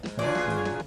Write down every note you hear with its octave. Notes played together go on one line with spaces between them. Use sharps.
E2 F#3 D4 F4 G#4 D5 G#5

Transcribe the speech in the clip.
¿eh?